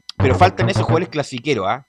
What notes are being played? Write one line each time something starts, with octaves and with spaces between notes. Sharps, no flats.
G2
F#2
G2
A#2
A2
A#2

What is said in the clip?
pero faltan esos jugadores clasiqueros, ¿ah?